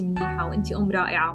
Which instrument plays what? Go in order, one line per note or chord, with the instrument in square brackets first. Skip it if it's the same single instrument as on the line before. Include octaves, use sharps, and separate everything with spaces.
[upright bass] D#2 [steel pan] F#4 A5